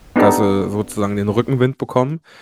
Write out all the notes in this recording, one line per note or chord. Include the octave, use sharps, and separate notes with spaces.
B3 D4 D#4 G4 A4